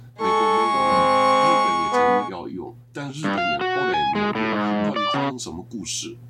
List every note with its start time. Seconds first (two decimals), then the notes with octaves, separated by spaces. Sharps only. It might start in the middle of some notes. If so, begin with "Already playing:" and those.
0.21 G#3 A4 C#6
0.74 C4
1.93 B3
3.24 G2
3.38 F5
3.61 F#4
3.94 G#5
4.15 G#3
4.35 A2
4.53 G#2
4.96 D5
5.14 C#3